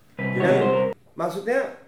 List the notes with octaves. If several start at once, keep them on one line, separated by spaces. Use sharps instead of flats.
C2 B4
C3 D#3 G#3 B3 C#5
C2 C5
A#4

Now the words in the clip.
Jadi- Dan maksudnya